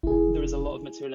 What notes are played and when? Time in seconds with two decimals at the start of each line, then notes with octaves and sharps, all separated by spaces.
0.03 F1 E4 G#4